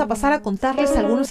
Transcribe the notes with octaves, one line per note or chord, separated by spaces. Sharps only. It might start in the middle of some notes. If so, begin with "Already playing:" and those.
Already playing: G#3
C#4
D#4
C#4